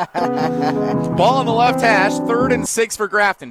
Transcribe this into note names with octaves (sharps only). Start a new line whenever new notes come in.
C#3 B3
E3
C#3
G#3
E3
E3
C#3
E3
B3 C4
F#3
D4
F#3
F#3
E2